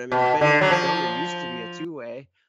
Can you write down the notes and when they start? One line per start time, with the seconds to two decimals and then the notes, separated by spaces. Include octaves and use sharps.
0.12 B2
0.41 D3
0.61 F#3
0.71 F3